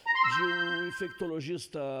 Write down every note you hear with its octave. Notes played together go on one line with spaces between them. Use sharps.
A#5
C6
E6
G6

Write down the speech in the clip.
de um infectologista